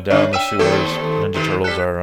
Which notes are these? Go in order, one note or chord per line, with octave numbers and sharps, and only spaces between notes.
D3 C#4 C#5 E5
E5 G5 E6 D#7
D#2 A3 C4 A4
C3 D#3
G3 A4 F#6 B6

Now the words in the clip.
down in the sewers, Ninja Turtles are